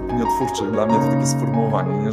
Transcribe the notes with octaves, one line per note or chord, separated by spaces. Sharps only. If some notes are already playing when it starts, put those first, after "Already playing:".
Already playing: F#2 F#3 D#4
G#5
A#5
G#5
A#4
C#5
C#3 A#3 D#4 A#5
G#5
G#5
G#4